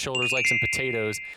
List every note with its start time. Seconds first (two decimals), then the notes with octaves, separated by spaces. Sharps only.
0.15 F7
0.22 D#7
0.30 E7
0.37 D7
0.45 C7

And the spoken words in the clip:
shoulders like some potatoes.